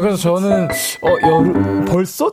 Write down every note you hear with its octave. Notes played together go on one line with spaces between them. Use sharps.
E5
B6
A6
G#5
C#2
G2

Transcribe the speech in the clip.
그래서 저는, 어, 여름, 벌써?